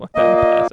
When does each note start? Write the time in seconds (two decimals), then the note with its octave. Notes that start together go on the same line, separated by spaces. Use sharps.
0.15 A#2 A#3 D#5
0.37 D#5